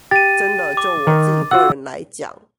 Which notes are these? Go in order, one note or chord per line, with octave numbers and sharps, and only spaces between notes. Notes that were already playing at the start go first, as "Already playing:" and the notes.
G4 A6 D#7
D6
D#3
F4 F#4 F#5 E6